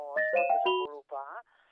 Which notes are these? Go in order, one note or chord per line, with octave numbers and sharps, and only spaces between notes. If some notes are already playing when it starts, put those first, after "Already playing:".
D#5 A6 A#6
C5 C#5 F5 D#7 E7
E5 F5 G5
F#4 B5 F7 G7